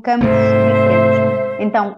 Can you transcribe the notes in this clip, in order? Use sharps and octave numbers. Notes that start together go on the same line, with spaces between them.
G#2 C3 A3 C4 C5 E5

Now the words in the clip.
campos diferentes. Então,